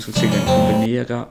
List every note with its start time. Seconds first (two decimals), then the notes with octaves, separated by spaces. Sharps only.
0.16 C3 F3 G#3 D4
0.32 C#4
0.46 F2 C#3 F#3 A#3 C4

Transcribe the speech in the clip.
ska tydligen kombinera